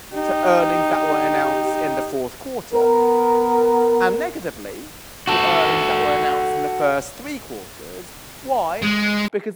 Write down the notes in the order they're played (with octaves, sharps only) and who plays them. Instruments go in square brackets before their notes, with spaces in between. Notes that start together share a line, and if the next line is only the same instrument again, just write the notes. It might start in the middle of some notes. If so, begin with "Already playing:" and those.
[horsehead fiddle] D#4 G4
[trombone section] B3 A#4
[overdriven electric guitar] F#4 A4
[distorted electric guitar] G#3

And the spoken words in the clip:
to earnings that were announced in the fourth quarter and negatively to earnings that were announced in the first three quarters. Why? Because